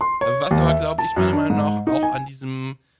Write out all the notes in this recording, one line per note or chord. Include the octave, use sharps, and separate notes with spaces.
C6
C#5
D#2
E5
A5
F#2
D4
G#2
D#4
G#5